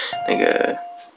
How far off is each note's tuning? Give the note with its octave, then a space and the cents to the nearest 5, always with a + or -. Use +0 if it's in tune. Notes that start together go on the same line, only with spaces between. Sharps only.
F5 +5